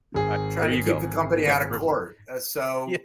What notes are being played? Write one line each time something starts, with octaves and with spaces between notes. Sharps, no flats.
G#1 G#4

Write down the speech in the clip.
Uh, trying to keep go. the company out of court. Uh, so, yeah.